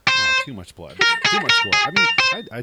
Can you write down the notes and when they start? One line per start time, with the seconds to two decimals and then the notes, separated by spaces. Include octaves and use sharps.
0.08 C5
1.02 A#4
1.26 G#4
1.50 A#4
1.73 G#4
1.97 A#4
2.20 C5